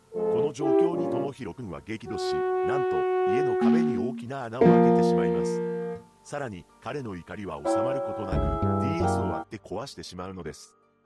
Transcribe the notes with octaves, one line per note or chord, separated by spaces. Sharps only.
F2 F3 G#3 A4
E4 G4
A#2 G3 C#4 D4 F4
F#4
A#3
F3 A#3
F#3 E4 G5
G#1 D2 G#4 E5
G2
F#2 G3 A#3 G5